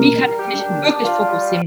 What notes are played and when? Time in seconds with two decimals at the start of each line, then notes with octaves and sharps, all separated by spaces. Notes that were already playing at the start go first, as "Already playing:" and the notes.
Already playing: A#4
0.15 G3
0.38 G4
0.60 D4
0.83 D4
1.05 F4
1.27 G3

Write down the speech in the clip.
Wie kann ich mich wirklich fokussieren?